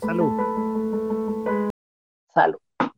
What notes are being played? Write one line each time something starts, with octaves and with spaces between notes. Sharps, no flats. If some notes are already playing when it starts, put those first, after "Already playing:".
A3 B4 B5
A3 A4 A5
A3 B4 B5
A3
A3
A3
A3
A3
G#3 B4 B5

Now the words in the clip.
Salud. Salud.